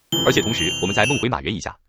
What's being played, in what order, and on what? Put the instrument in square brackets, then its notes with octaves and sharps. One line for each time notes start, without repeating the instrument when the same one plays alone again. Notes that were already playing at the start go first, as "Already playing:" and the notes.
[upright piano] F2 C3 E3 [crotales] G7
[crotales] F7
E7